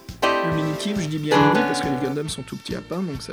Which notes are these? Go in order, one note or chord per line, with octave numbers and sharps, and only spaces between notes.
A3 C4 E4 G4 D5 D#5
D3 E3 F#3 D4 G#4 B4
D3 B3 C#4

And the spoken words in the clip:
Je dis bien mini parce que les Gundams sont tout petits à peindre, donc c'est